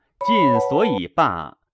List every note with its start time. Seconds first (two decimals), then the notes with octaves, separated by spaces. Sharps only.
0.21 C#5 B5
0.53 B4 F#5 A5